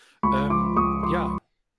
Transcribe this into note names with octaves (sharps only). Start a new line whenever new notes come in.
C#2 B5 C#6
F3 C6 D6
C#2 C#6 D#6
F3 C6 D6